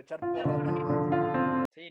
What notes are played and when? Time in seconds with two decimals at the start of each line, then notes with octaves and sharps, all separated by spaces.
0.22 F4
0.45 D3
0.67 F3
0.89 D3
1.12 F4
1.34 C4